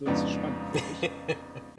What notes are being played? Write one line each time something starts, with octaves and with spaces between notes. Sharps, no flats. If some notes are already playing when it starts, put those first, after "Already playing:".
F2 G#2 C#3 B3 D4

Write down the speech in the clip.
wird's spannend für dich.